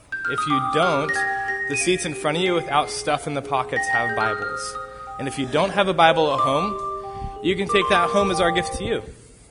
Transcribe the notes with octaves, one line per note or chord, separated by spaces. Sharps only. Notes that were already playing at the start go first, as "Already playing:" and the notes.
G6
F6
D#6
G5 D6
G4 F6
A#6
G5 G#6
G4 A#6
D#7
F5 D7
G4
G5 C7
G#4
F5
G#4
G5 A#6
A#6
G#4 G6
F6
D#6
C5 F6
C5 D#6
G5
G4
C5
C5
C6
D#5 D6
G4
G5
G#4
A#4 D6
C6
D6
A#4
G5
C5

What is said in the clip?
If you don't, the seats in front of you without stuff in the pockets have Bibles. And if you don't have a Bible at home, you can take that home as our gift to you.